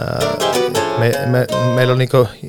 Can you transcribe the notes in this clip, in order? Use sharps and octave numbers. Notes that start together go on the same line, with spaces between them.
A3 D4 E4 A#4 D5
A#3 D#4 G4 G#4 C5 E5
B3 F#4 G4 B4
A2 F3 C#4 D4 G#4 A4
C#3
D#4 C5